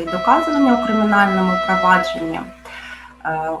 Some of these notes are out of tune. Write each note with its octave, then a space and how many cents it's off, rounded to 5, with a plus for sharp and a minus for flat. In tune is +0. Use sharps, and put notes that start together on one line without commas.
E5 -5